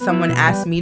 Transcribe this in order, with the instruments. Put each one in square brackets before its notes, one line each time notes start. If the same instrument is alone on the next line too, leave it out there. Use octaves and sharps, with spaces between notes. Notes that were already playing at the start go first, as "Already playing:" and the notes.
Already playing: [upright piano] B3 B4
[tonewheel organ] E4
B2
G3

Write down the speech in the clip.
someone ask me